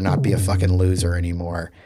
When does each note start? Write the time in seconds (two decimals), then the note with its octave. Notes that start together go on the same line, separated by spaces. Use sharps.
0.07 C#3
0.17 C3
0.27 A#2
0.37 F#2
0.98 F2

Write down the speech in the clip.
not be a fucking loser anymore.